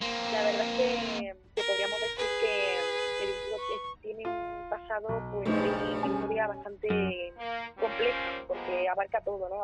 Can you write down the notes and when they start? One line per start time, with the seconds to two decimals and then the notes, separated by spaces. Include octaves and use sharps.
0.01 A#3 C4
1.57 A#4
2.18 G#4 B4
3.59 C#6
4.25 F4
5.09 B1
5.45 G2 C#3 F3 A3 D#4
6.03 G3 C#4 G#5
6.90 F#2
7.37 A#3
7.78 F3 G3 A#3 C4 C#4
8.50 F3 G3 G#3 A#3 B3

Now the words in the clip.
la verdad es que, que podríamos decir que, que tiene un pasado, pues muy, una historia bastante compleja, porque abarca todo, ¿no?